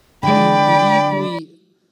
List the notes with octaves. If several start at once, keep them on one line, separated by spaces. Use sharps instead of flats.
D3 G#3 D5 G5 B5